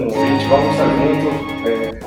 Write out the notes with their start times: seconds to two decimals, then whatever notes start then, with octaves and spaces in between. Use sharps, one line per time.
0.15 G#2 D#3 C#4 A#5
0.81 A#5
1.46 D#3 C#4 C#6